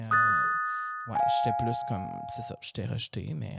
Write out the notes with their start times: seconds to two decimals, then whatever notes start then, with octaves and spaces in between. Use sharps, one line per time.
0.11 D#6 F#6 A6
1.15 F5 G#5